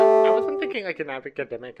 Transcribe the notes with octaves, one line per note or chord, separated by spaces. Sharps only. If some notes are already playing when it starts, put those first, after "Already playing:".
Already playing: A3 G4